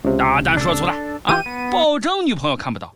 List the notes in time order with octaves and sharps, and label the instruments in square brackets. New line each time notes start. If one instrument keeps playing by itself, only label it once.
[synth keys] C#2 C3
[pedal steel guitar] D4 A4
[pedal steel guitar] E3 G4 G5 [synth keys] D#7
[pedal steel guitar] B3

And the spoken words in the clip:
大胆说出来啊！保证女朋友看不到。